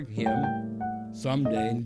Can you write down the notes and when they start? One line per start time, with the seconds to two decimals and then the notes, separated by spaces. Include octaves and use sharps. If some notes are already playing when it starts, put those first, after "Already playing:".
0.17 A2 G3 A#3
0.26 G5
0.34 F#5
0.43 G5
0.81 F#5
1.45 A2 A3 D#5
1.56 F#5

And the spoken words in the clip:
him someday and